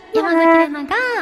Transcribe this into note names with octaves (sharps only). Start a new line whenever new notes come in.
A4
G4
E4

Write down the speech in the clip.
山崎怜奈が